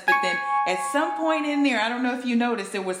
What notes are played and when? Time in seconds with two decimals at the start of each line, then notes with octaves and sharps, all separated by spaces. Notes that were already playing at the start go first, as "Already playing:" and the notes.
0.08 G#5 C#6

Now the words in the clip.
But then at some point in there, I don't know if you noticed, there was